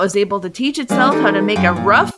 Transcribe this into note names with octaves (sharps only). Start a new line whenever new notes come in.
F3 G#3 A#3 C#4 D4
E3 D#4 G4 A4 B4
F#2 F5 G5 G#5
A#2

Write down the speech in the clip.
was able to teach itself how to make a rough